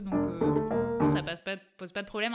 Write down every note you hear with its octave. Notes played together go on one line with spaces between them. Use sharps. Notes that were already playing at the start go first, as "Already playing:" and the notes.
E1 D4
D#2 D3 A3
A3
E1 A#3
D#2 D3